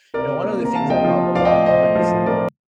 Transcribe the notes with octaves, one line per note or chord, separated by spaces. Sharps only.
C3 A#4 D5
C3
A#3
A#3
A#5
C3 F5 A5
F3 D#5 G5
F3
C3
F3 D5 F5
D#5 G5
A2
A3 C5 D#5
A3
F3
A2
F3 A#4 D5